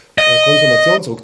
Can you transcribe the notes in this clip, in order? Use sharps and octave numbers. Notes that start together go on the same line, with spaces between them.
D#5